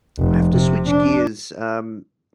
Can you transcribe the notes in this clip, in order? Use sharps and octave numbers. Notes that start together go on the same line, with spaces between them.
F1
C3
D4